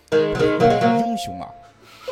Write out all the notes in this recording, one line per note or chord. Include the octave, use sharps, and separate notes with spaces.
D#3 G#3
F#3
D#3 G#3
F#3 A#3
G#3
F#3 A#3